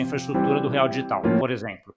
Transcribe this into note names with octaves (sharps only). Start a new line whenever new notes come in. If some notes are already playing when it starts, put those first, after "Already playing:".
Already playing: C3 F3 C4
E3 G3 C4
A2 F3 A#3 C#4 F4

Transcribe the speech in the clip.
infraestrutura do real digital, por exemplo.